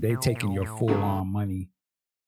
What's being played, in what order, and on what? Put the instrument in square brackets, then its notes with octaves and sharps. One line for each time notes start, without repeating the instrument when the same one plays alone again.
[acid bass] C3
A#2
A2
[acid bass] A2 [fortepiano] C#3 F#3 A3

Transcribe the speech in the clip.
They taking your full on money